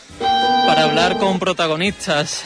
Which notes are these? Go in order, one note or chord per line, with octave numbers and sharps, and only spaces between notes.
A#3 G5
B3
A#3
A3
G#3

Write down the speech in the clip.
para hablar con protagonistas.